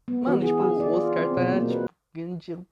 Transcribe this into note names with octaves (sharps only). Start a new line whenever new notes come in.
B3
E3
G#4
D5
F4
C4
B2
A#3
B4